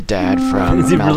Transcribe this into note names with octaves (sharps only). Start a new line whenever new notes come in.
D4
C4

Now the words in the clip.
dad from Is he Malcolm